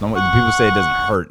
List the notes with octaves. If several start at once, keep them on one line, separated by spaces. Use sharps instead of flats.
F#5 C#6